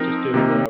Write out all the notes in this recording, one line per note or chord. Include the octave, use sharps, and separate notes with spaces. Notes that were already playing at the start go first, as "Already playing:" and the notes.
Already playing: F3 C4 D#4 A#4
C3 D#3 A#3 D#4